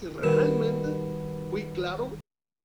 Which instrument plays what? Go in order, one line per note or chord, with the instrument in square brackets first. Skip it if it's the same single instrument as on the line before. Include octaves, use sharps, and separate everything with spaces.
[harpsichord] B2 [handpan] D#3 G3 [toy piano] A#4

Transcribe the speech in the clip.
si realmente fui claro